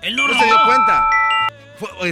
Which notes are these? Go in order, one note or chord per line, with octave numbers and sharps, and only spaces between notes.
D7
A5
E6
E6
B6
F7